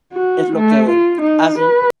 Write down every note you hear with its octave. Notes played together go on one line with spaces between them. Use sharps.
F#4
A3
F4
D#4
B4